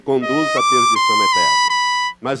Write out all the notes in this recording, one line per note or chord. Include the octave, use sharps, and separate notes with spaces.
D#5
D6
C6
B5
B5